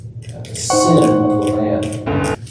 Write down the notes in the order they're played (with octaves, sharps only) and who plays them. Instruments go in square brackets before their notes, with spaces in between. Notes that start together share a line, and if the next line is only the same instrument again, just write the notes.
[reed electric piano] D#4 C5 C#6 [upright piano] F#5
[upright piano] G1 C#2 D3